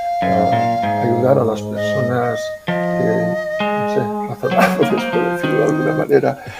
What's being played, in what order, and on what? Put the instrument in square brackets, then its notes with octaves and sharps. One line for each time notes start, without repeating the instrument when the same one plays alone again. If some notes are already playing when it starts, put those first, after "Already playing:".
Already playing: [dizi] F5
[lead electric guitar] F#2
A#2
G#2
[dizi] D#5
D#5
[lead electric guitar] F3 [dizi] D#5
[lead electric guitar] G#3
[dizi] C5
[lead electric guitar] F#3 [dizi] C#5
[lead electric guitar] A#3
G#3
[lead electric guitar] A#3 [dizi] C5
[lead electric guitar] F3
D#3